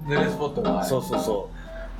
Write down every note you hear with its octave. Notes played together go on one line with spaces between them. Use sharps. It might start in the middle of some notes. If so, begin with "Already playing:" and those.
Already playing: D3 E3
F#3 A3 C4 D#4 G#4
G3
E3 F#3 G#3 C4 D#4 G#4
G#3 C4 D#4 G#4